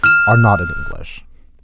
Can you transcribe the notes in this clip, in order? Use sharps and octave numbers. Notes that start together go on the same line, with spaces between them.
F6 E7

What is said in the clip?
are not in English.